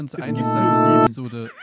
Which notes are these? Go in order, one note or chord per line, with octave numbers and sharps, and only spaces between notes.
A#2 A3 D#4 A4